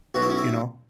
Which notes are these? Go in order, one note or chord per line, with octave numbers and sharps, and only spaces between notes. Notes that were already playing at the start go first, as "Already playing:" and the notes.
B1 B2 F#3 F#4
E4
C#4
E4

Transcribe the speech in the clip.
you know